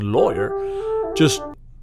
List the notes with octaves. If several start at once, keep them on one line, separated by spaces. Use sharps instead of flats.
G4
E4
G4
G4
A4
E4
G4
D4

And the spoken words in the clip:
lawyer just